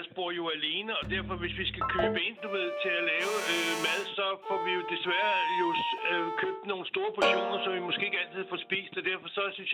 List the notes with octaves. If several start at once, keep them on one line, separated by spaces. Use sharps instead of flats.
C2 G#2
C6 E6
G#2 A4 E5
D5
F#3 A3
A4
A4
A#5
A4
G3 A#3 C#5